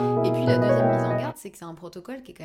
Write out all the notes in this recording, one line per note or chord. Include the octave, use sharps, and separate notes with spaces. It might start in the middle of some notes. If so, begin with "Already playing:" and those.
Already playing: B2 G#4
A#3 E4
B2 B4
D#5
C#5
A#3 E4 G5
E5
D#5